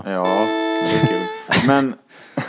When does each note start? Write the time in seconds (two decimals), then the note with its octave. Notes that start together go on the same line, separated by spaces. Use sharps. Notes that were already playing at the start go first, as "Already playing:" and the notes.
0.25 E4 A4